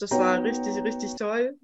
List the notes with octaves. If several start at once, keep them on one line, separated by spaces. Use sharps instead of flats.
B3 D#4 F#4 C#5 G5 A#5